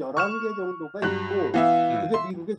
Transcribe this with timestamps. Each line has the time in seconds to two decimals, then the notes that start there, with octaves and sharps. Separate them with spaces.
0.17 C#6 F6 E7
1.02 G2 F#3 F#6
1.54 E3 B3 E5 F5
2.14 E5 C6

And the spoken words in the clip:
11개 정도가 있고, 예. 그게 미국의